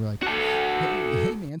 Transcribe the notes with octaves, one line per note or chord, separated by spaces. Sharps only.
F#4 A4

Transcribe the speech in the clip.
we are like, hey, hey, man,